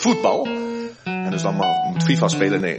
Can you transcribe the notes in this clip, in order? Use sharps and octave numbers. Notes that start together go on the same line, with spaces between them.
A4
A#3
F#3
E3
F#5
E3
D3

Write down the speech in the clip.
voetbal. En dus dan maar, moet FIFA spelen. Nee,